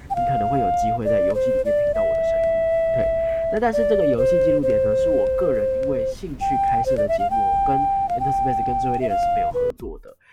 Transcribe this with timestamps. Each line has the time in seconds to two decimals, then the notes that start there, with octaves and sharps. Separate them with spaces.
0.10 G5
0.15 F5
1.05 D5
1.35 C5
1.65 D5
1.94 E5
3.73 D5
4.18 C5
4.63 C5
6.41 G5
6.86 C5
6.97 D5
7.08 E5
7.19 F5
7.30 G5
8.09 F5
8.20 G5
9.01 E5
9.09 F5
9.54 B4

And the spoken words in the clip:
你可能会有机会在游戏里面听到我的声音。对，那但是这个游戏记录点呢，是我个人因为兴趣开设的节目，跟 Interspace 跟智慧猎人是没有合作的。